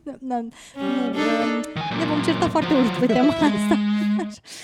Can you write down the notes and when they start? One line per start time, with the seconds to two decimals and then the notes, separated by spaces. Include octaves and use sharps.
0.76 G3 C#4
1.15 D4 D#4 A4
1.76 D#3 G#5
1.91 F#2 A#2
2.62 F3 F#3
3.10 E4 E5
3.42 G#3